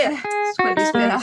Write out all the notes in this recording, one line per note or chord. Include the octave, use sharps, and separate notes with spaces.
G#4
F#4
D#4
A#3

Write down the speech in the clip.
É, escolhi, escolhi esperar.